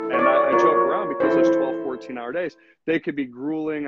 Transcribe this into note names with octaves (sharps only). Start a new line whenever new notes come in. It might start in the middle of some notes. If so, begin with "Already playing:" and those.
Already playing: E4 A4
C#5
D5
F4 A#4 C#5
E4 A4 C5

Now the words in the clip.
And I, I, joke around because those 12, 14 hour days, they could be grueling.